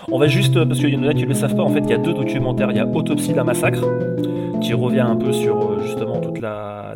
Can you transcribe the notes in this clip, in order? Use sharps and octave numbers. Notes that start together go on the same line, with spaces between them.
E4
C3
C3
B3
D4
B3
B2
G#3
G#3
D4
G#4
C4
E4
B2
G#3
B3
E3
D4
E3
F4
B2
B4
F3
D4
F3
A3
B2
A3
F4
G#4
G#4
A4
C4
C4
E3